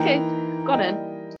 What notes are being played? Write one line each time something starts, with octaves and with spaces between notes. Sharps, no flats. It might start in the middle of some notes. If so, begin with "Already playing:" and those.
Already playing: E3 A#3 D#4 G5 A#5
G3 A#3 E4 D#5 G5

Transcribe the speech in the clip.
Okay. Go on in.